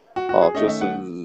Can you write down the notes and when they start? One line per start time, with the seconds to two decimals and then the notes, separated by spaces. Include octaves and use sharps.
0.16 F#4
0.29 F#4
0.42 G#4
0.54 D#3 A3 C#4 D#5
0.68 E5
0.81 F#5